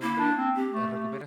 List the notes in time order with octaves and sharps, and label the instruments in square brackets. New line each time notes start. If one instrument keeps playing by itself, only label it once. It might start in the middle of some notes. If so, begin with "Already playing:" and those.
[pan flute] A#3 [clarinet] E4
[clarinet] D4
C4
[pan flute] G4
[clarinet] A3
A3